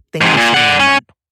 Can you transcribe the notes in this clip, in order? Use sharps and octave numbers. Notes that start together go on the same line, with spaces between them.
G#2 C3
A#2
D5 F#5
C#4